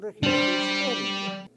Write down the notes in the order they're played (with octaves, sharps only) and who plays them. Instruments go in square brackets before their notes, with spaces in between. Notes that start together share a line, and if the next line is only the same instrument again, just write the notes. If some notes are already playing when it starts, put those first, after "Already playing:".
[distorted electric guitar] G3 [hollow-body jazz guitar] D4 C5